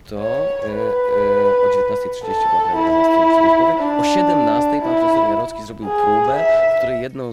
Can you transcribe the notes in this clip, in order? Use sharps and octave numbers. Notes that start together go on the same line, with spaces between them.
C#5
B4
A4
E4
D4
E4
G#4
E5